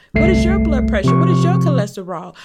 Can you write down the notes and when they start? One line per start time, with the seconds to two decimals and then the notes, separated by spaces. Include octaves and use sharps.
0.14 G1 C2 A3 C7
1.04 C3 F3 C#6